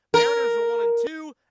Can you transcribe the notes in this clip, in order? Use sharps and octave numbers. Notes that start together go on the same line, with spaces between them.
A#4